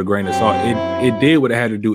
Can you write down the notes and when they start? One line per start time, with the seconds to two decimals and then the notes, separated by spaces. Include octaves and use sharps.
0.23 F#2 F#3 C4 G4
0.73 E4